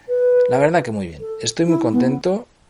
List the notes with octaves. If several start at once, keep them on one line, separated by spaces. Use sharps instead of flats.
B4
A4
E4
B3